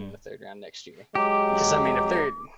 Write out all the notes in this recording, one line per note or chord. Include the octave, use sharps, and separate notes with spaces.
F#3 G#3 G4 D6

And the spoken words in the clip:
him in the third round next year. Because yeah, I mean, if they're.